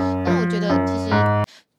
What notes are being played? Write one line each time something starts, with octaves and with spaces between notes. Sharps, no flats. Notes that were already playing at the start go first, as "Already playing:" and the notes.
Already playing: F#2
F3
F#2
G#2